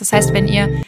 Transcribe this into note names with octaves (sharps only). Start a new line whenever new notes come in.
B1 C3 D#3 A4 A#6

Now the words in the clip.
Das heißt, wenn ihr